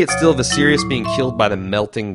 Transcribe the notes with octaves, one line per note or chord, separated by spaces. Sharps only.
D2 B2 F3 C#5
F#3 E4
A2 D6
E5 C6 C#6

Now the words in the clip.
it's still Viserys being killed by the melting